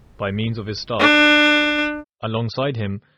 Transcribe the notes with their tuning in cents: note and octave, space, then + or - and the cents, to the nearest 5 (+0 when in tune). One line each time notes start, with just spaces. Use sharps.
D4 +25